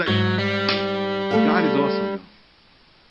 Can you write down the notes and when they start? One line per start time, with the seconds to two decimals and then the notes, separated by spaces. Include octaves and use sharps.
0.08 G#2 F#3
0.39 G3
1.31 A3 A4 F5